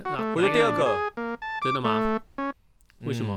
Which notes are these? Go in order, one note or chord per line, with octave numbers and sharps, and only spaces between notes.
F#4
A3
D4
G#4
A#3
A5
D6
A3
C#4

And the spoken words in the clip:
哪？我觉得第二个，真的吗？为什么？